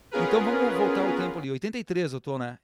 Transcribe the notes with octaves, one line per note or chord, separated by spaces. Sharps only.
B3 C#4 F4 G#4 A#4 B4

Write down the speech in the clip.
então vamos voltar ao tempo ali, 83 eu tô, né?